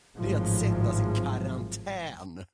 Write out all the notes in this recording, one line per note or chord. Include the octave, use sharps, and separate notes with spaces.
G#1 A2 F3 F#3 G#3